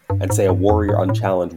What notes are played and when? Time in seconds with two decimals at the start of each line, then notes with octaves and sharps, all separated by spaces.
0.10 G2
0.30 G#2
0.49 G2
0.69 F2
0.89 G#2
1.09 A2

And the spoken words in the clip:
and say a warrior unchallenged